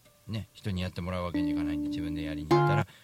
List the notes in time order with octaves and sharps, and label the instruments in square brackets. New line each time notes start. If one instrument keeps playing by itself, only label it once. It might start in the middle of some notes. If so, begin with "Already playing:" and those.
[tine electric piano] D4
[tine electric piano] D3 G#5 C6 [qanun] F4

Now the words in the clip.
ね、人にやってもらうわけにいかないんで自分でやりに行ったら